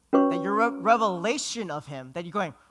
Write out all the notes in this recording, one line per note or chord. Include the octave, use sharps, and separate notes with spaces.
C#4 F#4 B4 C#5 C#6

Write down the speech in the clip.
That your re- revelation of Him, that you're going,